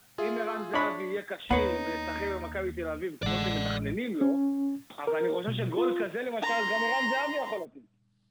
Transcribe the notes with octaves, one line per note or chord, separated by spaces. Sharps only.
F4 G#4 E5
D4 C#5 B5
D#2 B3 D#4 B4 C#5 B5
A1 G#3 D5 F#5
C#4
A#4
B2
F4
A#5 C6